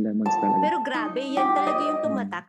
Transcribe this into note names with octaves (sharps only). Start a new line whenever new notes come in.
A5
D#4
G4
D#5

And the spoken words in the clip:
Lemons talaga. Pero grabe, yan talaga yung tumatak